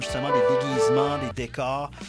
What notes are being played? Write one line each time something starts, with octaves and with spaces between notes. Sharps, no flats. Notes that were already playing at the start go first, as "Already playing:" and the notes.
Already playing: A3 G4 D5
B4
A4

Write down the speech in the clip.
justement des déguisements, des décors,